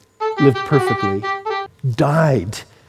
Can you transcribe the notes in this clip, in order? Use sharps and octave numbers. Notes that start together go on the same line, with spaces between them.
A4
G4
G4
G4
F#4
G4
G4
G4
A4
G4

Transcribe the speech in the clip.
lived perfectly, died